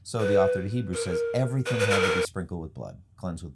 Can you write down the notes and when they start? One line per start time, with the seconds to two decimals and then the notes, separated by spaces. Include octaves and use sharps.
0.19 B4
0.93 A#4
1.66 B4
1.79 B4
1.91 A#4
2.03 A#4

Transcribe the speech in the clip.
So the author to Hebrews says everything had to be sprinkled with blood, cleansed with